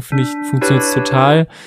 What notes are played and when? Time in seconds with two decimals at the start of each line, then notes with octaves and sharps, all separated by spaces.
0.12 D4
0.61 D4 E4 G4 B4 C#5